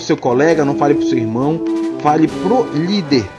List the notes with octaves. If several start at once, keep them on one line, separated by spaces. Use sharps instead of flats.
G#3
E4
A3
E4
C3
C#3
E4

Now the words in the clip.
seu colega, não fale para o seu irmão, fale pro líder.